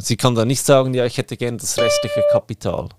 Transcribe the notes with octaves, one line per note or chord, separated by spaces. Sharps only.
D5